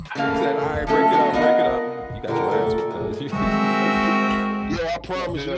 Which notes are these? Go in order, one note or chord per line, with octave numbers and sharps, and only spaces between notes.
C#3 E3 A3 A#3 F5
F3 F#3 A3 C#4 A4 E5
G#3 A3 B3 D4 F#4
B3 F4 A#4 D#5 F5 F#5
F2 D3 G4 A4 A#4
A#2 A3
G#3
G#3 C4 F#4 A#4 E5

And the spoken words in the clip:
Said, all right, break it up, break it up. You got your ass whooped, cuz. yeah, I promise you, Yeah.